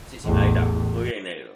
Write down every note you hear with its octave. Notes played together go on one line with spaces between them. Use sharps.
A1 E2